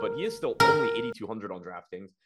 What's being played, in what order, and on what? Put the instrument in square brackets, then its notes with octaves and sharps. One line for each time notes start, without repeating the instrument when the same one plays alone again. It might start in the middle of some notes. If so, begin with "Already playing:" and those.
Already playing: [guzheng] A#4
A#4